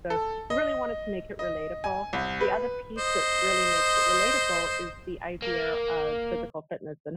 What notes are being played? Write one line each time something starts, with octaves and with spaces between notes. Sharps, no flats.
A4
D#5
D#5
G#5
C2
B4
C5 D#5
A#3